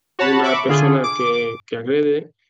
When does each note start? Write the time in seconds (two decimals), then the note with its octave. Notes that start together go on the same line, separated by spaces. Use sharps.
0.19 F#4 C#5 A5 B5
0.43 E5 B5 C#6 D6
0.69 D3 F4 G#4
1.04 D6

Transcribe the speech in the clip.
una persona que, agrede